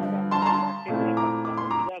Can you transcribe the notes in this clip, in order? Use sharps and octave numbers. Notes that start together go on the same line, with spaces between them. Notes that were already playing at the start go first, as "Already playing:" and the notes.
Already playing: G2 D3 F3
A5 C6
A#5
A5 C6
A#2 A3 C4 E4
A#5 D6
D6
C6
A#5 D6